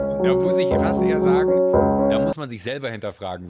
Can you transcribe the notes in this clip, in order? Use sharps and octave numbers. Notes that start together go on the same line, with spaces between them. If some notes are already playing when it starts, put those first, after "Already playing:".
Already playing: C#2 C#4
F#3
C#4
C#2
F#3
F#3
C#4
C#2
C#4